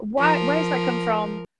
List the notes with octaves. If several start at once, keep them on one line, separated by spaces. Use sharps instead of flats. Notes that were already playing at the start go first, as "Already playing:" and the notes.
F3 A#4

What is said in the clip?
Why? Where's that come from?